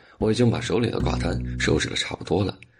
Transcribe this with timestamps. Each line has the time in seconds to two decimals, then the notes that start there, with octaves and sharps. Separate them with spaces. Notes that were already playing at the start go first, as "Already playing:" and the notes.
0.21 E4
1.00 B1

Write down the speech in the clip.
我已经把手里的挂摊收拾的差不多了。